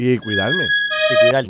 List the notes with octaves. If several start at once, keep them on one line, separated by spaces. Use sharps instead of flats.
G#6
D#5